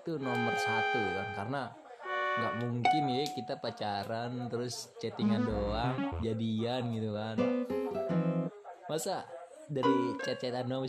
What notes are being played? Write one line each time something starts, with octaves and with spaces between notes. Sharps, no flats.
G#4 G5
F#4 D5
F#5
G#3
B3
B1
A#1
C3
C#4
E2
B3 B4 C5 D5
C4 G#4 A4
G4 E5
E3 F3 C4 D#4 C5
C#4 A#4 B4 B5
C5 C#5